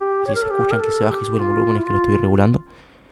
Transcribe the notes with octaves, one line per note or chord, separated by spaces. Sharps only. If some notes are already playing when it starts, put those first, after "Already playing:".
Already playing: G4
C#5
A#4
A4
G4
A#4
A4
G4
F4
E4
F4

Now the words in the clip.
si se escuchan que se baja y sube el volumen es que lo estoy regulando.